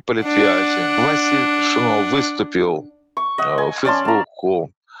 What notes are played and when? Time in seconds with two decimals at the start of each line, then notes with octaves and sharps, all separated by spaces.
0.22 D4 F#5
3.17 C#6
3.38 D#5 F#5
3.58 G#5
3.85 C#4 D5 A5 C6
4.05 A5 A#5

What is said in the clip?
палітвязень Василь пішунов выступіў фейсбуку